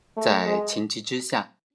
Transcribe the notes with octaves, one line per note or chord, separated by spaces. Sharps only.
A3
G#3